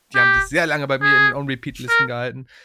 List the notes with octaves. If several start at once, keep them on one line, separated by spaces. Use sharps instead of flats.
G4
G#4
A#4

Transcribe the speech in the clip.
Die haben sich sehr lange bei mir in den On Repeat Listen gehalten.